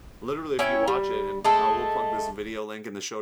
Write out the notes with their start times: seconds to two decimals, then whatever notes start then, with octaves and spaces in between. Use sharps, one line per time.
0.59 C#4 E4 C#5 G5
0.88 G3
1.45 G#3 A3 A4